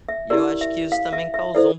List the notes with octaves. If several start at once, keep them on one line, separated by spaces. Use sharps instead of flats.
E5
E4 G4 A#4 D5
E5
F5
E5
E5
E4 A4 C5 D5